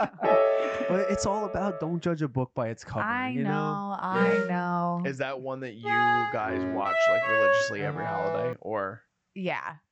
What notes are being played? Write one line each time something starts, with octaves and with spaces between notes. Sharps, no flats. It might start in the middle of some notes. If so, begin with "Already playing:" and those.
G4 A4 C#5 D#5 E5
F#3 A#4
G#4
F#2
E5
C#5
D3
E3